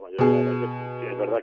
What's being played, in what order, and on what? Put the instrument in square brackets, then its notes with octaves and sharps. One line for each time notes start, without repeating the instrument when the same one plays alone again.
[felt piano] B2 G#4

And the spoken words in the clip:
mayoría de las veces. Y es verdad